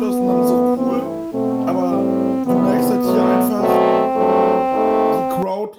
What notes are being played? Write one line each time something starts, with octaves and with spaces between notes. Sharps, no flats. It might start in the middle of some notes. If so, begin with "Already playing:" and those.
Already playing: B3
F#2 E3 A3
G2 E3 A3 C4
E4
B2 A3 C4
A2 G3
E2 C3 D#3 B3
B2 F#3 A3
B2 F#3 A3 C4
G2 F#3 A3
D#2 D#3 A3